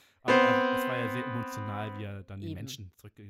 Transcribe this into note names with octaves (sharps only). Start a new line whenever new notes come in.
B3 C4 C5